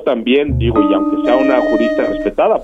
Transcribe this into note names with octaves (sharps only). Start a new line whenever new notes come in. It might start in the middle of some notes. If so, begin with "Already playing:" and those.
D2 B2
D4 D#4 D#6
D#5